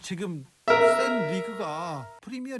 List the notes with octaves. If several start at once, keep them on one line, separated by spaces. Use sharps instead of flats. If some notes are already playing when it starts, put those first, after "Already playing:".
A#4 E5